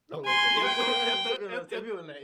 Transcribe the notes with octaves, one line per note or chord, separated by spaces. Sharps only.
G#5 C6
G5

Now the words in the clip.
Tá louco. Eu tô- eu tô- eu- Você viu, né?